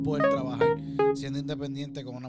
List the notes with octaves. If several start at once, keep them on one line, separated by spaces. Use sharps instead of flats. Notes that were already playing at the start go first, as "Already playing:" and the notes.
Already playing: D#2 C#3 G#3
G#3
D#5
C#5
D#2
D#2 A#4
C#3
G#4